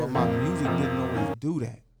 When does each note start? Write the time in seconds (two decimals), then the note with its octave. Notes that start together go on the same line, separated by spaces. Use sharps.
0.15 F2 C3 F3 A#3
0.65 F2 C3 F3 A#3
1.15 D#3 A#3 C#4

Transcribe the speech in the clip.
but my music didn't always do that